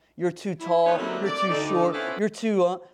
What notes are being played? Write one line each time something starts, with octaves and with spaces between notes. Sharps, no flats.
E4
E3 F3 A3 B3 D#4 C#5
D3 F#3 G3 A3 A#3 C4
D5
D2 D3 D#4
B3 C#4 E4 F4 A4 C5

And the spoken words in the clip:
You're too tall. You're too short. You're too, uh,